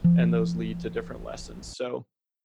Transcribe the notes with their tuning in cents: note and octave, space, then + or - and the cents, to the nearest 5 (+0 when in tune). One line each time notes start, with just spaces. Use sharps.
F3 -25